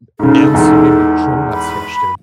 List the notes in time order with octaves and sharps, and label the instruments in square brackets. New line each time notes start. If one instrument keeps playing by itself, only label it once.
[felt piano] G#2 C#3 [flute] A4
[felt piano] E2 G#2
[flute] B5